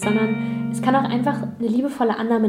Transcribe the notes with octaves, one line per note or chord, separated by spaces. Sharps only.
C#2 F#2 A#3 A#4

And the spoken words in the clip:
sondern es kann auch einfach eine liebevolle Annahme